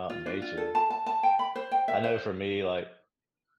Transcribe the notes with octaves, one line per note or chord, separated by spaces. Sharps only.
F4
D4
F4
A4
A5
A5
A5
G5
B5
C5
G5
E5
C5